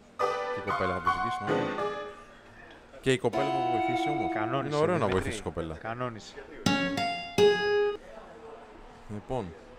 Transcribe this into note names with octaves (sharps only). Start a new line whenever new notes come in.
G4 A4 B4 D5 D#6
F5 C6 C#6 D#6 F#6 C#7
F#5 C6 C#6 F#6
D#3 F3 G#3 B3 C4 D4
G#4 D5
E4 F4 F#5
C#4
F5
G#4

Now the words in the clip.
Και η κοπέλα θα προσεγγίσει μαζί. Και η κοπέλα θα βοηθήσει όμως. Κανόνισε. Είναι ωραίο να Δημήτρη. βοηθήσεις η κοπέλα. Κανόνισε. Λοιπόν.